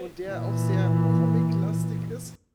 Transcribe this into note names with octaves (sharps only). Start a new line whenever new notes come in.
A#2 E3